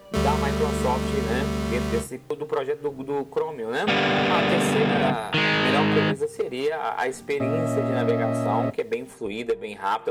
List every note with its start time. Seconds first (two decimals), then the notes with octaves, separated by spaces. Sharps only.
0.14 D2 G3 A3
3.88 D3 G3 A#3 B3
5.34 D#3 G#3
7.40 A#2 C#4 D#5 E5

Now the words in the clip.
da Microsoft, né, dentro desse do projeto do, do Chromium, né? A terceira melhor coisa seria a experiência de navegação, que é bem fluida, bem rápida,